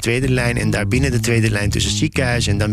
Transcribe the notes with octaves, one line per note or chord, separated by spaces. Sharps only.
B1
C2
D#3
G2
D#2
A2
A2
D#1
G#2
F2
D2
F#1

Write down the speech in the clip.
tweede lijn. En daarbinnen de tweede lijn tussen ziekenhuizen en dan